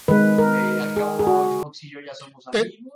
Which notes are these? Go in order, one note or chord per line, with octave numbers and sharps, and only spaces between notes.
D#3 G#3 B4
A#4
G#4
G#4
F#4